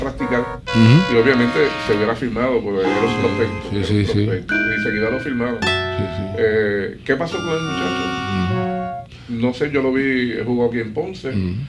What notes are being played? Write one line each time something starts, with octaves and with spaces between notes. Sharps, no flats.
B3 A#4 C#5
B4 C#5 F5
D#4
A3 D4 E4 F#4 G#4 C5 F#5
G#3 D#4 E4 F#6 G6 D7
F#2 F#4 E5 A5
G2 D6 F6
F#2 C4 F#4
F#3 C#5 F5